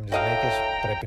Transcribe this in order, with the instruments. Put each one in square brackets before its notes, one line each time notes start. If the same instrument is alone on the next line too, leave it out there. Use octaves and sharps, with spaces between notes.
[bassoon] A2 [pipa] F#4 D#5 F5 [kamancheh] G5 A#5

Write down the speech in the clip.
με τις γυναίκες πρέπει